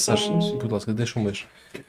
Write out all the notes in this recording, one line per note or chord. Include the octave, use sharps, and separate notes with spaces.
G#3